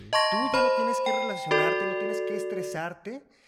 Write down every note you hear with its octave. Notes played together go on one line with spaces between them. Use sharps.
D#5 A5 C6 C#6 A#6
C5 B5
G5
F#4 A4 D5